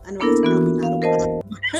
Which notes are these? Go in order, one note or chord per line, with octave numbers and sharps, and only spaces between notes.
A#3 B3 D4 E4 A4 A#4
E3 B3 F#4
F5
A#4 C5 D#5 A5